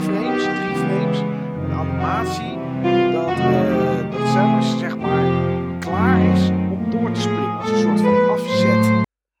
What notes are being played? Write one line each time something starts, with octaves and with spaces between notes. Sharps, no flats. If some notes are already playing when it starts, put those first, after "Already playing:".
Already playing: D#3 F#3 B3
G4
C#3 E3 G#3 B3
F2 C3 D#3
F#4
C3 E3 G3
F4
F2 C3 D#3 F#3 A3 F#4
G4
C3 E3 A3 C4 G#4
F2 C3 F3 A#3 G4
F#2 D#3 F#3 A3 C4 F#4
A2 F3 A#3
G#4
A#2 F3 G#3 A4
B4
A2 F#3 A3 C5